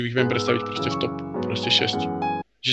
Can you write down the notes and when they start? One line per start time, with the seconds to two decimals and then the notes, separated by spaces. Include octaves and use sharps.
0.18 G#2 G#3 B3 F#6
0.33 E6
0.48 D6
0.62 E6
0.76 F#2 C#3 E3 E6
0.91 C#6
1.34 G#2 F#3 B3
1.63 G#5
1.79 F#5
1.93 F#2 E3 G#3 B3 F#5
2.22 G#5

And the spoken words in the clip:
ich viem predstaviť proste v top proste 6. Že